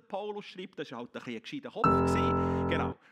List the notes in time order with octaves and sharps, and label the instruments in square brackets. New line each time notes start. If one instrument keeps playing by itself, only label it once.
[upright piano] F1 E6